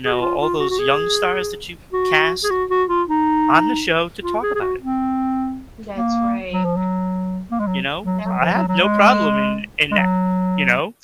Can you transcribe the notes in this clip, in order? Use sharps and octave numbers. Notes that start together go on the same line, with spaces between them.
G#4
F#4
F4
F4
F#4
F#4
G#4
F#4
G#4
F#4
F#4
F4
D#4
F4
G#4
G#4
F#4
C4
A#3
F#3
F3
F#3
A#3
G#3
F#3
F#3
F#3
F3
F#3
F#3
G#3
G#3
F#3